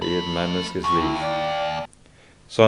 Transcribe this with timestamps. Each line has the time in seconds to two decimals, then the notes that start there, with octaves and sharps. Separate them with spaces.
0.02 A3 B5
0.84 D#2 C#6
1.00 E4
1.21 D5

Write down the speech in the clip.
i et menneskes liv, så